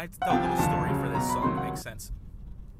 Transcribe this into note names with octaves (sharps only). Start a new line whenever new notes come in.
F#5
C2 C3 F3 G5
G#5
F1 D#2 D3 F3 A5
C#2 C#3 F#3
B1 B2 F#3 A#5
B5
C#2 C3 D#3 F#3 C6
F#5